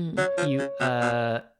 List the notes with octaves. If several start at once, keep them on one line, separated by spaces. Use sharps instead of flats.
F#3 C#5
F3
C#3
B2
B2